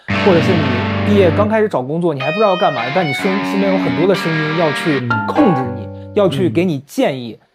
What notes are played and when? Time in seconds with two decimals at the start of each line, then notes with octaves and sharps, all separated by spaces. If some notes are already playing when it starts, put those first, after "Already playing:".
0.10 G2 A3
2.21 D#5
2.77 E3 F4
3.02 F#5
3.18 F#2
4.15 G3 A#3
5.10 A5 F6
5.36 D4 B4 C#5 G5 G#5 C#6
5.65 G2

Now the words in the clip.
或者是你毕业刚开始找工作，你还不知道要干嘛，但你身身边有很多的声音要去控制你，要去给你建议，